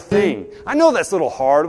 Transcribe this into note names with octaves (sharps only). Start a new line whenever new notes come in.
G#3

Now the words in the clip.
thing? I know that's a little hard.